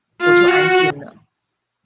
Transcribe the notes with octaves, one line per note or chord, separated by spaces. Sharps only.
F4
F#4